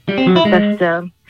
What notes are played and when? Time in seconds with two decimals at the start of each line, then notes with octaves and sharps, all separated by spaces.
0.09 G3
0.18 C4
0.27 F#3
0.36 E4
0.45 G#3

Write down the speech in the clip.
tas, tas uh,